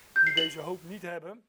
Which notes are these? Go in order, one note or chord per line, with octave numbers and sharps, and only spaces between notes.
G6
C7
F#7